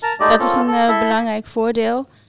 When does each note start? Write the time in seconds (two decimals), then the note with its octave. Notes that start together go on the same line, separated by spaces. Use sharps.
0.03 A#4 A5 A#5
0.20 G#3 A3 D#4 G4 D5 D#5
0.39 A#3 C4 C#4 F4 A4
0.67 A4
0.88 E4 A4 E5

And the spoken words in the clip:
Dat is een eh, belangrijk voordeel.